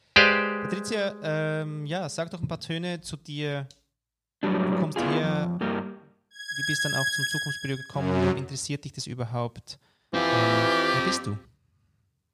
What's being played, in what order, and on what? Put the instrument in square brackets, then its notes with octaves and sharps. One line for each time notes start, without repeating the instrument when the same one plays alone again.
[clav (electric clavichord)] G#3 G4 B4 C5 D5 F5
[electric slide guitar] F#2 A2 C3 F#3 G3 D4
B3 E4 F4 G#4
F2
G2 A#3 G4
[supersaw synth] G#6
F#2
[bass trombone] E3 [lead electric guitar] C4 F4 [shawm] G4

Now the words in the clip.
Patricia, ähm, ja, sag doch ein paar Töne zu dir. Wo kommst du her? Wie bist du dann auch zum Zukunftsbüro gekommen? Warum interessiert dich das überhaupt? Ähm, wer bist du?